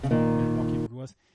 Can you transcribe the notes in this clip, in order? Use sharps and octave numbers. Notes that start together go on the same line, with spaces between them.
C#3
A#2 D#3